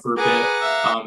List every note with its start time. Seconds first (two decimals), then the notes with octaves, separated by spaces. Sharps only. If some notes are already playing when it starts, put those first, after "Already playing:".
0.17 G#4 B4 F#5 A#5 D6
0.62 E5 F5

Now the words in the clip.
for a bit. Um,